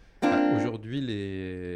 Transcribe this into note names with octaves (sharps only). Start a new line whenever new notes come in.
A#3 C4 D4 F4